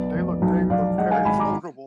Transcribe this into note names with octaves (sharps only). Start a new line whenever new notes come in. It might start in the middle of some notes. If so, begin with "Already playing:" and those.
Already playing: B1 B3 D5
F1
B1
B1 D5 F5
G#3 D#5 F#5
F5 G#5
G#1 G#5 B5
A#5 D6